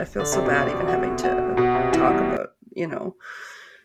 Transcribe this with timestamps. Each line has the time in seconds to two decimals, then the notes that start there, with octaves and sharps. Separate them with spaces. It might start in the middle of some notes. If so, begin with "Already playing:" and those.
0.19 D3 D5
0.32 C3
0.46 B2
0.54 D5
0.59 C3
0.88 C3 F#4
1.24 F#4
1.57 B2 F#5
1.75 C3
1.93 E3 F#4
2.10 G3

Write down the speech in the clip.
I feel so bad even having to uh, talk about, you know,